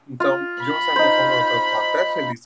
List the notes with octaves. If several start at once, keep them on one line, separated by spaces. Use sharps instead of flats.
F4
B5
D#4 C5